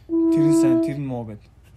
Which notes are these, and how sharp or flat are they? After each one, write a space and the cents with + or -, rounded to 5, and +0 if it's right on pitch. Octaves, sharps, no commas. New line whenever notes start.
E4 -5